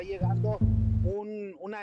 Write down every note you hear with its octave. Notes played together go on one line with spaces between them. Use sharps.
A#2 F3
G#1 E2 G#2 A3